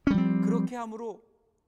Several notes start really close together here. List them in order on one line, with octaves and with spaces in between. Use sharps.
C#4 G3 F3 C4